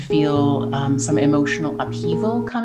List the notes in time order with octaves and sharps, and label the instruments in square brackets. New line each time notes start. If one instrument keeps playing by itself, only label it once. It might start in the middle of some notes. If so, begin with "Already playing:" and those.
Already playing: [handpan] C#3
A#3 G#4
A#2
C#4
A#2
A#3 G#4
A#2
D#4
A#2
G#4
A#3 A#4